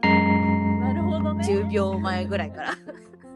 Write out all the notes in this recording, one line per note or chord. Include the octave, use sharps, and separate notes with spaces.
F#2 G#3 A#5 C7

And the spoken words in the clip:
んなるほどね。10秒前ぐらいから。